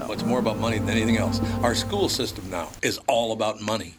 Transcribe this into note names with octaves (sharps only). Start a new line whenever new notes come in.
A#2 D#3 E3 G3 G#3 A#3
A1 G2 A3 A#3 C4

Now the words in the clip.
Well. it's more about money than anything else. Our school system now is all about money.